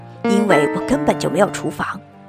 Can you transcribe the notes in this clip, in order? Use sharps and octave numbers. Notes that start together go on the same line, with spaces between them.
A#3
D#4 A4 E6 B6
D3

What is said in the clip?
因为我根本就没有厨房。